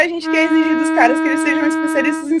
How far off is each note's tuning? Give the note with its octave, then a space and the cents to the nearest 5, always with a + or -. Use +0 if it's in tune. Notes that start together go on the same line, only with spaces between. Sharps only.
D#4 +45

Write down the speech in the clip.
a gente quer exigir dos caras que eles sejam especialistas em